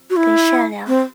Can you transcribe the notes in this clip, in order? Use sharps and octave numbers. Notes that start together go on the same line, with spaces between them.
F#4
E4
C4